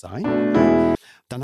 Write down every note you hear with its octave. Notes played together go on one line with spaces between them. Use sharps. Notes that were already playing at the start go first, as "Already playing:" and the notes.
B2 A3 D4
E2 B2 G#3 E4